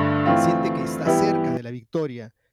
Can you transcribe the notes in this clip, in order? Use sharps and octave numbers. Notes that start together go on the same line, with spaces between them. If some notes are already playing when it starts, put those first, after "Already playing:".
Already playing: G2 D3 A3 D4
E3 A3 C4 F4
E3 G3 B3 E4 G4